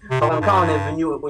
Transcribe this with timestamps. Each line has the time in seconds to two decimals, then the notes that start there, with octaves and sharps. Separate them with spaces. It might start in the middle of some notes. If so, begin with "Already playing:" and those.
0.11 C3
0.21 A#2
0.31 B2
0.40 G2